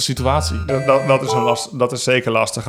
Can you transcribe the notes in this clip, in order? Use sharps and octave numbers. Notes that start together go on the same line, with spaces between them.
E2
C#3 C5 E5
A4 G5 B5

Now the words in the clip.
situatie. Dat, dat, dat, is een last, dat is zeker lastig.